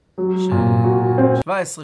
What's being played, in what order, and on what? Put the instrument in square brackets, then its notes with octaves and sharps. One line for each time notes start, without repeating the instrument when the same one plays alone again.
[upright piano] F#3
A#2
F#4
C4